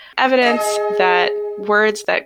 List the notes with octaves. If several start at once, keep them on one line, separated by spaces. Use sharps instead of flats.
G#4 D#5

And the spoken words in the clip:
evidence that words that